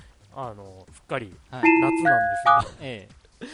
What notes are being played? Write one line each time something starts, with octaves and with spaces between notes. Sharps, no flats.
E4 F4 A5 C7 D#7 E7
F5 F#6 G#6
F5 G#5 D6 D#6 F#6